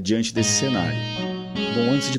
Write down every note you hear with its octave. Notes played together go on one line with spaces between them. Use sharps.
G#2 D#4
A#2
F#3
G#3 C#4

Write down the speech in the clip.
diante desse cenário. Bom, antes de